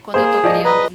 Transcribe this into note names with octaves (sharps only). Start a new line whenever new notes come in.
A#3 G#4 C5
F3 D5 D#5
B4 D#5 A#5